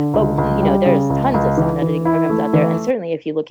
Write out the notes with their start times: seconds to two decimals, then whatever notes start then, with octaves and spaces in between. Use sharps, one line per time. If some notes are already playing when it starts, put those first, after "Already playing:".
Already playing: D3
0.14 C#2
0.38 C#2
0.63 G3
0.86 C#3
1.10 C#2
1.34 C#2
1.57 E3
1.82 E3
2.05 E4
2.30 A3
2.53 E3